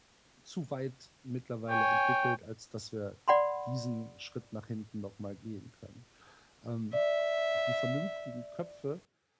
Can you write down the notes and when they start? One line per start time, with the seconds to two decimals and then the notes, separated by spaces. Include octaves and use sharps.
1.69 C#5 G5 G#5
3.28 D5 F#5 B5 C6
6.93 D5 E5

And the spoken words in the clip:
zu weit mittlerweile entwickelt, als dass wir diesen Schritt nach hinten nochmal gehen können. Ähm, die vernünftigen Köpfe,